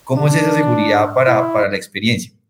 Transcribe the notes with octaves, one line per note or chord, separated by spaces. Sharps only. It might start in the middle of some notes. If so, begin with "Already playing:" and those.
D4
E4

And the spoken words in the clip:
¿Cómo es esa seguridad para, para la experiencia?